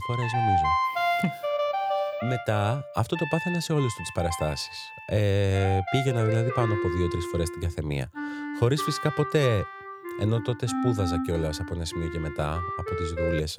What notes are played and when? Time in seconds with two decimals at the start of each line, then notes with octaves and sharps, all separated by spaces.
0.01 C6
0.22 A5
0.33 G5
0.64 C6
0.96 F5
1.43 D5
1.58 D5
1.73 G5
1.90 D5
2.12 D5
2.20 F5
2.52 D5
3.15 A5
3.78 C6
3.98 A5
4.19 G5
4.30 C6
4.40 A5
5.54 F5
5.65 G5
5.87 F5
6.07 C5
6.19 A4
6.29 C5
6.51 G4
6.60 F4
8.15 D4
8.78 G4
9.42 G4
10.04 F4
10.35 D4
10.67 C4
10.98 C4
11.29 D4
11.91 F4
12.55 G4
12.86 A4
13.17 C5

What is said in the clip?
φορές, νομίζω. Μετά αυτό το πάθαινα σε όλες του τις παραστάσεις. Ε, πήγαινα δηλαδή πάνω από δύο-τρεις φορές την καθεμία. Χωρίς φυσικά ποτέ, ενώ τότε σπούδαζα κιόλας από ένα σημείο και μετά, από τις δούλες